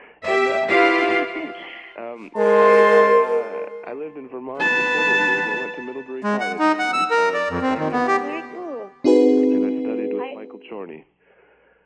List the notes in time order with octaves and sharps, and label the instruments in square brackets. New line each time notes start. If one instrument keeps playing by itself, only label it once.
[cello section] G4 E5
E4 F4 G4 B4 F5
[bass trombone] G#3 [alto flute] A#4 [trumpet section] C5 A5 C6
[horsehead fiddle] B4 A5
[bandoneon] G#3
F#5
D#4
F#5
E6
A#4
D5
F2
C4
D#3
B3
G4
[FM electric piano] C4 D#4 F#4 G#4 B4